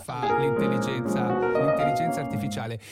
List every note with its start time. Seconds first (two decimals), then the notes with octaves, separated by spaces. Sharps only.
0.23 G#4
0.29 A#2 A#4
0.55 F3 G#3 C#4
0.79 A#2
1.05 F3 G#3 C#4
1.30 B2 F#4
1.42 A#4
1.55 A#3 C#4 D#5
1.68 D#5
1.79 B2 F5
2.05 A#3 C#4
2.30 G#2